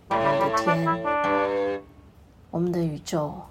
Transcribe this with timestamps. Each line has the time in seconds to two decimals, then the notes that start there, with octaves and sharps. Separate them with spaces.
0.11 A2 G3
0.25 G3
0.39 G3
0.53 A3
0.67 D4
0.86 E4
1.05 D4
1.24 G2